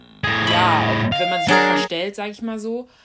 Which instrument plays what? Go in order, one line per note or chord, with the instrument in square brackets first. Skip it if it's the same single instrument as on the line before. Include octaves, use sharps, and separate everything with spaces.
[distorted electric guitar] A2 G#4
[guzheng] D#5 B5
[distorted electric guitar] F5
[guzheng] F#3 G#4 A#4 [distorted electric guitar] D4